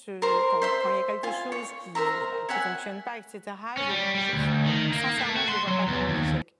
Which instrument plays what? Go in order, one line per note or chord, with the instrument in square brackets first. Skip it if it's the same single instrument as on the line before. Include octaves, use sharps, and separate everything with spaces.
[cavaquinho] A#4 C5
C5 E5 C6
F4 G#5
C#5
A#4 C5 E5 A#5
C#5 E5 F#5 G#5
[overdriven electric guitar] C#4
G3
G3
D2
D#3
A#3
A3
F#4
C6
F#3
E2
D#2